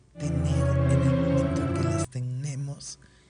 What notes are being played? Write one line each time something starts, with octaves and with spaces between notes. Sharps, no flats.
E2 C3 E3 D4 D5
C#4 C#5
C4 C5
F#2 D3 F3 E4 E5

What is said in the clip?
tener en el momento en que las tenemos